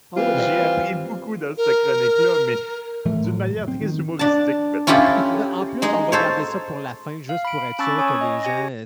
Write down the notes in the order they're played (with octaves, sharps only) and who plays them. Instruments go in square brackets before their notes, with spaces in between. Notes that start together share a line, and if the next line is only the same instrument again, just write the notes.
[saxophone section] E3 G3 C4 F4
[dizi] A#4
[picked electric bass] A2 E3 F3 A3
A2 F#3
F#1
C4
D#3
[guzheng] D4 A5
C#4 E4 F4 G4 A4
G#3 D#4
A4 C5 C#5
[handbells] F5
B5 D7
C#4 A5 B5 C#6 E6 A6
C#5 G#5 C#6 D#6
D#5
G4 G#5 A#6